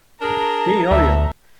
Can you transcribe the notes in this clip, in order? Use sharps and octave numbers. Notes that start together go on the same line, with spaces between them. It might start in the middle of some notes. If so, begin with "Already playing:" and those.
D4 G#4 A#4 A#5
D2 A3 B3 E5